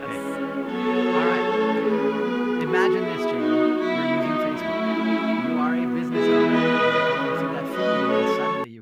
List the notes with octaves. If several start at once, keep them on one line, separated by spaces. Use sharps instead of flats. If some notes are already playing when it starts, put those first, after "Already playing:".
Already playing: E3 G#3 C#4
F#3 B3 A4 C#5
E3 A3 C#4
G#4 B4
F#3 B3
F#4 A4
F#3 B3 E4 G#4
D#4 F#4
F#3 B3 E4
D#4
F#3 A3 C#4 E4
F#3 B3
E3 G#3 B3 E4 G#4
B4 D#5
E3 G#3 C#4
F#3 A3 C#4 B4 D#5
A4 C#5